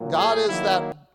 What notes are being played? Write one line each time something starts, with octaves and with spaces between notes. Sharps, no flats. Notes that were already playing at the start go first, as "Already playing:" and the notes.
Already playing: A#2 F#3 A#3
G#4
D#3 F#3 A#3 E4